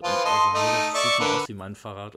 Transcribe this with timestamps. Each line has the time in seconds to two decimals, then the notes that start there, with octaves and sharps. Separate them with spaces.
0.03 E3 F3 F4
0.25 A4 D#5 C6
0.54 A3 D#4
0.94 D5 E5 C#6
1.20 D3 A#4 B4